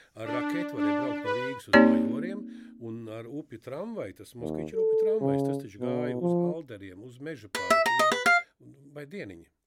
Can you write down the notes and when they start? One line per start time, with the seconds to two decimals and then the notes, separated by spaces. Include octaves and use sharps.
0.25 D4
0.77 D4
1.24 B4
1.73 A#3 C4 D#4 G4 C#5 D5
4.41 D#2
4.75 A4
5.21 C#3
5.81 B2
6.21 F3
7.55 B4
7.70 E5
7.86 A#5
7.99 D#5
8.12 B4
8.26 F5